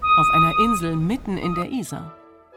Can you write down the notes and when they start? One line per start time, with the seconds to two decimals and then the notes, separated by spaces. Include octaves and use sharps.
0.02 D#6
1.43 D#6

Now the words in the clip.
auf einer Insel mitten in der Isar.